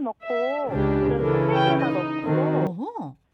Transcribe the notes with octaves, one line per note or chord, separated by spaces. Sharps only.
E5
C#2 C#3 D4 G4
C#3 E3 D4 A4 A#4
C#4 G5
D#4 D#5
D#3 C4 F#4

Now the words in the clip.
넣고 그 뚝배기에다 넣고 어허.